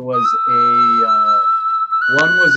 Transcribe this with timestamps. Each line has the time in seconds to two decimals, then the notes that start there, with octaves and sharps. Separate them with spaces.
0.13 D#6
0.25 E6
1.91 E6
2.02 F#6